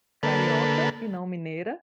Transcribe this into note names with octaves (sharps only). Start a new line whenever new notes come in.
D3 A#3 A4 B4